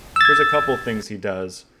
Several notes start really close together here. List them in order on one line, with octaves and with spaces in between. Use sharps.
E6 A6 G#6